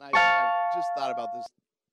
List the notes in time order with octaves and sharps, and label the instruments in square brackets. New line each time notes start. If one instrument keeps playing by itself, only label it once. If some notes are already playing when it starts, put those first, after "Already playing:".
[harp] F5 A5 C#6